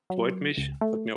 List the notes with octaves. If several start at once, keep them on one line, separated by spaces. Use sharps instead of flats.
F#3
C#2
A3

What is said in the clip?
freut mich. Hat mir